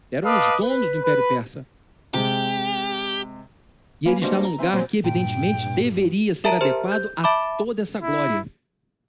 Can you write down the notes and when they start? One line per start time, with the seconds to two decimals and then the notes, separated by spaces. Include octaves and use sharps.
0.24 B4 D#5 F5 A5 D6 D#6
0.63 B4
1.04 B4
2.14 C3 G#3 G4
4.05 A#3 C#4 B4
4.22 G3 G#3 A#3 C4 D4 F#4
4.45 A#5
4.58 E3 C4 D#4 F4
4.72 A#2 F#3 G#3 C4
5.04 G2 A#2 G5
6.44 A#4 E5 A5 A#5
6.61 G4 C5
6.92 G6
7.24 E5 A5 B5 D6
8.02 E4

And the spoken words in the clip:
Eram os donos do Império Persa. E ele está num lugar que, evidentemente, deveria ser adequado a toda essa glória.